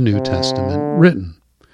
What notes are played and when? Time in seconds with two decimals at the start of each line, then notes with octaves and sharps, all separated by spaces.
0.13 C3
0.70 D3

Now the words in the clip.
New Testament written.